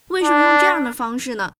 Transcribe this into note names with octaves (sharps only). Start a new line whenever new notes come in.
D4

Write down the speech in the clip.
为什么用这样的方式呢？